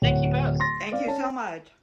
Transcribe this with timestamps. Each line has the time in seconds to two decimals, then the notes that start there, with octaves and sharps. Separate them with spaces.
0.02 D1 C#5 F#5
0.60 C6 A6 A#6
0.92 C4 D5 F5
1.07 C#4 A5